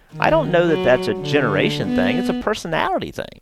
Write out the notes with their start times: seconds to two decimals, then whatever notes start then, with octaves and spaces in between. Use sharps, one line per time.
0.12 D#3
0.68 F#3
1.19 D3
1.85 B3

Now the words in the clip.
I don't know that that's a generation thing. It's a personality thing.